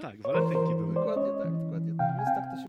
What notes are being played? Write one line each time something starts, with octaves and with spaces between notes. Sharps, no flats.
C#5
E3 A#4 C5
A#4 C5
E3
G#3
C5 D5
C#4 C#5 D#5
E3
E3
C3 F5 G5
G#5
C4 F5 G5